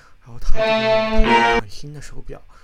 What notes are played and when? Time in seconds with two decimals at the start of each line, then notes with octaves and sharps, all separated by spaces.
0.57 A3
1.26 A#2 A#4